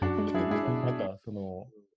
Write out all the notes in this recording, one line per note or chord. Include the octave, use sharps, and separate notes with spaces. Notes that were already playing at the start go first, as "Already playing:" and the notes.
F#2 D4 F#4
G#3
F#2 E4 G#4
G#3 E4 G#4
B2
B2